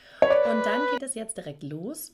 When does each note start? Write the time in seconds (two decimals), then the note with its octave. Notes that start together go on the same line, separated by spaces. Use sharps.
0.22 C#5
0.30 B4 D5